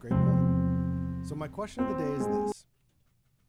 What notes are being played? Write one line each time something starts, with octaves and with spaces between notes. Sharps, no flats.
E2 C3 F3 G#3 C4
C4
G#3